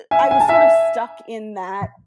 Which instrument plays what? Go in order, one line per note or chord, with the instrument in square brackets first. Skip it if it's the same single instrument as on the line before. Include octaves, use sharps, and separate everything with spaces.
[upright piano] E5 G#5
G#5
A5
E5 G#5